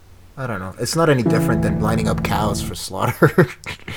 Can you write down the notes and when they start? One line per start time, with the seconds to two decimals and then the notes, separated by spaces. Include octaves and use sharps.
1.26 C#3 E3
1.53 E1 D2 A2